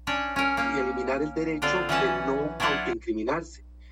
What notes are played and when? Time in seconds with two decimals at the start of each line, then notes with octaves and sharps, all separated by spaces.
0.07 C#4 D4 C#5
0.36 C#4 A#4
0.57 A#3 C#4
1.62 D3 C4 D4 F4
1.89 E3 F#3 C#4 B4 F#5 A5
2.60 F#3 D4 E4 F4 F#5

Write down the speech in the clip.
y eliminar el derecho de no autoincriminarse.